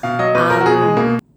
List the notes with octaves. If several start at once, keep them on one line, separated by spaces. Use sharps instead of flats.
B2 F5
F#3 D#5
B2 B4
F#3 A#4
F#4
B2 G#4
G#3
B2 A#3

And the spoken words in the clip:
um,